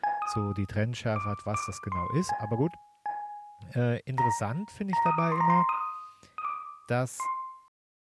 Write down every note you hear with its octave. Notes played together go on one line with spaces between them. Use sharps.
G#5
D#6
D6
D6
C6
G#5
G#5
A#5
A#5
D#6
D6
C6
A#5
C6
D#6
D#6
D6
C6